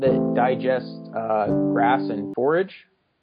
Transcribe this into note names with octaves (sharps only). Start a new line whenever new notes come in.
E3 A3 C4 G4
D3 G3 D4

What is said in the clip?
that digests, uh, grass and forage,